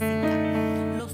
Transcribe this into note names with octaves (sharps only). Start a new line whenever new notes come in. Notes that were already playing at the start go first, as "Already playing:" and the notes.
Already playing: A3
D#4
A3